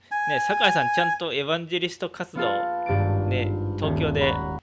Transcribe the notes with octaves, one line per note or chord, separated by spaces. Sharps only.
G#5
B3 F4 A4
G#1 G2 A6 D7
D#1
C#5 F#5 A#5 B5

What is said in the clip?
ね酒井さんちゃんとエヴァンジェリスト活動ね東京で